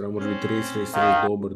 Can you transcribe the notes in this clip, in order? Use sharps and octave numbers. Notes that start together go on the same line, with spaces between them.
C4 C#4
D#3 F5